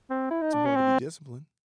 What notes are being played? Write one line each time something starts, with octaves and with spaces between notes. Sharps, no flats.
C4
E4
D#4
D4
C#4
C4